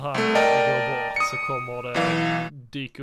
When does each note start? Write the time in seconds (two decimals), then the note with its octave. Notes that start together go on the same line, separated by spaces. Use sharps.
0.14 C2 A3
0.35 A#4 D5 D#5 G5 A5
1.16 D#6 C#7
1.95 B1 E3 F5